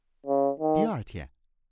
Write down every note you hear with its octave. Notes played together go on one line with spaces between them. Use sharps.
C#3
D#3